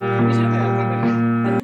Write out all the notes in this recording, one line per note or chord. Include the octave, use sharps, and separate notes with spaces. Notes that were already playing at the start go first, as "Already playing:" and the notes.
Already playing: A#2 G3
A#2
G3
A#2
G3